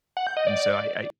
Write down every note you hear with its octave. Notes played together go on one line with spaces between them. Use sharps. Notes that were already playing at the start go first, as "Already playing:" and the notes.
F#5
G6
D#5
D5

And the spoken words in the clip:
and so, I, I